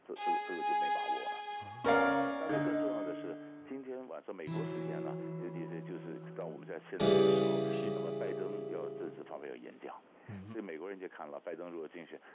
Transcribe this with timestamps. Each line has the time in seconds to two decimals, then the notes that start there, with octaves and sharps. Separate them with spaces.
0.17 G#4 G#5
1.84 C#4 A#4 D5 F5
2.49 D3 D#4
4.47 E3 F#3
7.00 C#3 E3 G3